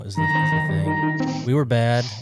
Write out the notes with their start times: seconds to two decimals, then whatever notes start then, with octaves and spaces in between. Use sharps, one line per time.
0.17 D#3 A#5
0.35 C4
0.52 D#3
0.69 G3
0.86 D#3 A#5
1.03 D#3
1.20 C4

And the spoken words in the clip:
Is the is the thing. We were bad,